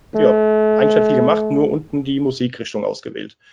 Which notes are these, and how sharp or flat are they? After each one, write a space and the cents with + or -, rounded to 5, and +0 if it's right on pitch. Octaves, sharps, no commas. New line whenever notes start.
A3 -40